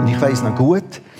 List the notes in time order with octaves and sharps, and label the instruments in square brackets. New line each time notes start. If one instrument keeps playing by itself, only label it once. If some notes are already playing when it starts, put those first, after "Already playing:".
Already playing: [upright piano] B2 F#3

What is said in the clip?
Und ich weiß noch gut,